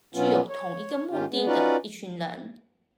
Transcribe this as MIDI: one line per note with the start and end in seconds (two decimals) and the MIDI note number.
0.14 0.40 47
0.14 0.40 54
0.14 0.40 59
0.14 0.40 61
0.14 0.40 65
0.50 1.04 73
1.12 1.25 44
1.12 1.25 51
1.12 1.25 61
1.12 1.25 65
1.12 1.25 67
1.31 1.46 56
1.31 1.46 59
1.46 1.76 61
1.46 1.76 63
1.46 1.76 65
1.46 1.76 66
1.46 1.76 71
1.46 1.76 74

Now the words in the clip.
具有同一个目的的一群人，